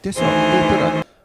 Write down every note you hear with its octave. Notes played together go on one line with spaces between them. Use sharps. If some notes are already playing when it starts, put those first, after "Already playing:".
D2 D#3 E3 G#4 C5